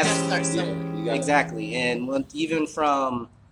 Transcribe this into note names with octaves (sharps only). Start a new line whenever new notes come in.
E3 G#3 C#4 G4 C5